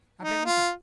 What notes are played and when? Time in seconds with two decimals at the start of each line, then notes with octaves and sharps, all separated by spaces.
0.22 D#4
0.46 F4